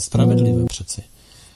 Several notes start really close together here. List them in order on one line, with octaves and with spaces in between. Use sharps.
A#2 F3 B3